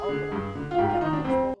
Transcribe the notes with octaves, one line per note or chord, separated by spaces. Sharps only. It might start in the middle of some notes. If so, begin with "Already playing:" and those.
Already playing: G#4
D3
G2
D3
F4
G#2 G4
F4
D#3 D#4
D4
F2 C4